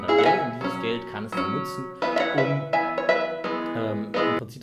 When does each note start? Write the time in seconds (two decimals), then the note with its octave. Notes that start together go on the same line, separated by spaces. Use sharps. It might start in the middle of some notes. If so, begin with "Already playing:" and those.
Already playing: F#3 B3
0.08 E4 G#4
0.18 F#5
0.26 E5 G#5
0.61 F#3 C#4
1.32 F#3 C#4
2.02 E3 B3 B4 E5
2.16 E5
2.20 C#5 F#5
2.38 B4 E5
2.73 E3 B3 E5 G#5
2.98 C#5
3.09 B4 E5
3.44 E3 G#3 B3
4.14 E3 G#3 B3